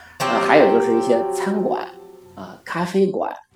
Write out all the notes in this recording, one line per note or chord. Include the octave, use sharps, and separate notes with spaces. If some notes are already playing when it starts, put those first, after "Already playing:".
F3 F#3 C4 G4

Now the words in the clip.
呃，还有就是一些餐馆啊、咖啡馆